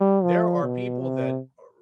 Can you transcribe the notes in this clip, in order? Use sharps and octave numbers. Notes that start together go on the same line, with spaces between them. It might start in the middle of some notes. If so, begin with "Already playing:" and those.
Already playing: G3
F3
B2
C3